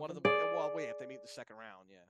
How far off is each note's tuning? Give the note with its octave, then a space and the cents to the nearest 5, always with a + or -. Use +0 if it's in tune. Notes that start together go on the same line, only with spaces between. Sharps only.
G#4 +10 D5 +0